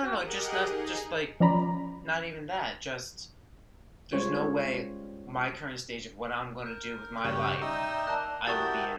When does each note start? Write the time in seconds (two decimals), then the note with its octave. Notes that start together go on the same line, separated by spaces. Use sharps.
0.19 G4 G#4 A#4 D#5 F#5
0.62 D#4 G#4
1.40 F3 C#4 D5 A#5 B5
4.13 G3 G#3 C#4 F4 C5 C#5
6.66 A#4 G6
7.24 G2 C#3 F#4 G4 D5
7.61 D#4 E5 G5 A#5
8.07 A#3 A5 F#6
8.47 G3 E4 F#4 G4 A#4 C#6 D#6 A6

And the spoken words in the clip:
Like, no, oh, just not just like not even that. Just there's no way my current stage of what I'm going to do with my life I will be in